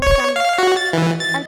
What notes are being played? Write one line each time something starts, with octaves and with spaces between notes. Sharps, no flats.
C#5
F5
F#4
A6
E3
A6